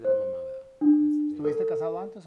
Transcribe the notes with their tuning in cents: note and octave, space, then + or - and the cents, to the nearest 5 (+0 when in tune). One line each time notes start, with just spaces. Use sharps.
C5 +15
D4 +25
A4 +40